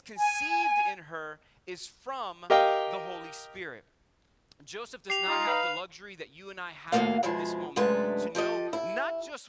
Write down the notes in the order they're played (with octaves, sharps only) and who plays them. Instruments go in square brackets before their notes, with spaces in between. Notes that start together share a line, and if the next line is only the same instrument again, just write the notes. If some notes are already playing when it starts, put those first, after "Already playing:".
[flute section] G#5
[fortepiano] G4 A#4 D#5 F5 G5
[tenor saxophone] G4 [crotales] C7 F7
[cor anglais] D#4 [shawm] F4
[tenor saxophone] B4 [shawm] F5
[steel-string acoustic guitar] D#2 A2 G#3 A#3 F#4 F5
F2 B2 F3 G#3 E4
F#2 C3 G#3 A3 D4 B4
F3 G4 A4 D#5
E4